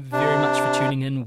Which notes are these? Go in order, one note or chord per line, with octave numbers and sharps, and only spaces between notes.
C3 D4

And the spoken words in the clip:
very much for tuning in.